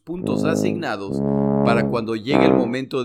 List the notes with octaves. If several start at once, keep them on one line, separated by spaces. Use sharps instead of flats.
G#1
C#2
C2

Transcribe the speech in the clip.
puntos asignados para cuando llegue el momento